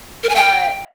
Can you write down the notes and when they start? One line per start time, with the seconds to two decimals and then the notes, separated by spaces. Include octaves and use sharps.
0.23 A#4
0.29 G#5
0.35 G5